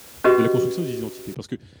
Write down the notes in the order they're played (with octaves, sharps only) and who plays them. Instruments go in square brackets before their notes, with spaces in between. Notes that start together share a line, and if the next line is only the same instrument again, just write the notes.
[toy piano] C#4 F#4 G4 B4 D#5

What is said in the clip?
de la construction des identités? Parce que